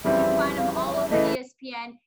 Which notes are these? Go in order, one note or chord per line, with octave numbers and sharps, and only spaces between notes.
F2 C#3 E3 G3 C4 E5
F5
E5
F5
E5
C#3 E3 A3 D#5